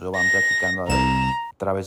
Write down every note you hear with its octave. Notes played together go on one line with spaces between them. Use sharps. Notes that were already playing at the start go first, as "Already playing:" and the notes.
A#6
C2 A#5 E7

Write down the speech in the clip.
lo van platicando a, través